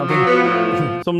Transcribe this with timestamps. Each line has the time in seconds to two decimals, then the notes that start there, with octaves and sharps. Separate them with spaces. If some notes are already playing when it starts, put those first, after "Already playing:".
Already playing: F3
0.09 F#3
0.26 B3
0.43 A2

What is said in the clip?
av ting. Som